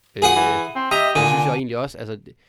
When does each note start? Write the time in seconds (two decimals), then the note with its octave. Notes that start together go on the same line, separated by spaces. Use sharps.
0.22 A#2 G#4 F#5 D#6
0.36 E3
0.76 C4
0.91 G4 D#5 E5 A#5
1.16 A#2 D3 G#5